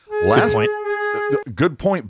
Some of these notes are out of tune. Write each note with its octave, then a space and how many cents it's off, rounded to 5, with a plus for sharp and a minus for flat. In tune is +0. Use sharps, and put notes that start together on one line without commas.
G#4 +25
G#4 +0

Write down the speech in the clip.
Last Good point. uh, good point.